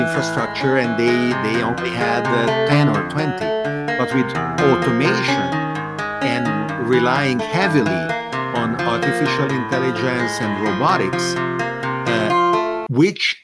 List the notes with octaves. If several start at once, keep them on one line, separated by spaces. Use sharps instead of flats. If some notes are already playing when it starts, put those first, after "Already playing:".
Already playing: E3
A2
G#3
C#4
E3
G#3
C3
F2
F3
G#3
C3
A3
D3
F2
F#3
A3
D3
A#3
C3
E2
F3
A#3
C3
C#4
D#3
G#2
G#3
C#4
D#3
G2
E3
G2
A3
G2
E3
A#3
C3
E2
F3
A#3
C3
A2
F3
A2
G#3
A2
F3
C3
F3
C3
A#3
C3
F3
F4
A3